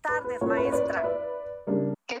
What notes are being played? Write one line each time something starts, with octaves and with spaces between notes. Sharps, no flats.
B4
B4
A#2 A#3 C#4 C#5
B4
C#5
B4 D5
E5
B4 D5
C#3 G3 A#3 D4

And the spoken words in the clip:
tardes, maestra. ¿Qué